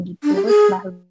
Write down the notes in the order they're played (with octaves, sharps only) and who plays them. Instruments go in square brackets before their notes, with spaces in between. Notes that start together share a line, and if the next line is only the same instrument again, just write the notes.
[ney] D4
G4
G#4